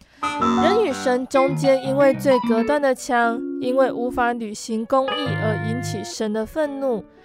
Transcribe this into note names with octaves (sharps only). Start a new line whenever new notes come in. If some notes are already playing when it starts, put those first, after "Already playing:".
D4 D#6
F#2 A#3 E6
F#5
G2
F4
D#2
F#5
C#2
D#4
C2
B5
A#3
A4
C#4 F4
G#4 B4 D5
G#2 D#3 F4 A#4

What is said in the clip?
人与神中间因为罪隔断的墙，因为无法履行公义而引起神的愤怒，